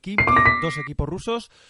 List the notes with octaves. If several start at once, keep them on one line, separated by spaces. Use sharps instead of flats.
C7
D6
A#6
B6